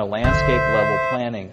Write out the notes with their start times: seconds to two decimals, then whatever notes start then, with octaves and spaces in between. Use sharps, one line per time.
0.24 D3 C5 E5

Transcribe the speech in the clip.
a landscape level planning